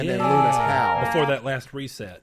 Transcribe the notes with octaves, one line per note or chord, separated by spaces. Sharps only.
G#4 A4 D5
A#4
A#3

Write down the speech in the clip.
and then Luna's Howl before that last reset.